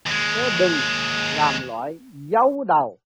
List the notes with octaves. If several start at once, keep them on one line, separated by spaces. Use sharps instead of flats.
D#2 G#3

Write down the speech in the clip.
chứ đừng làm loại giấu đầu